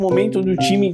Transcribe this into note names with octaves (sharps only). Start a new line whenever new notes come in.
C3 B4
C3 F5